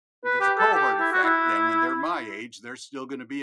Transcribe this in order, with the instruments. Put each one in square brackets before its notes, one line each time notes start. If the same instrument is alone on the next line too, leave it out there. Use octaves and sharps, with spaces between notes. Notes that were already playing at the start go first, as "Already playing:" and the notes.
[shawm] B4
G4
A4
G4
E4
F#4
E4